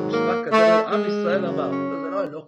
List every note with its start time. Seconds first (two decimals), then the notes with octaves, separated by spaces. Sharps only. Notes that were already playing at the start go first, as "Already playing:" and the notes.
Already playing: G#2 D#3 F#3
0.12 A#3
0.52 A3
0.91 G#3
1.32 F#2 C#3 F#3
1.71 C#4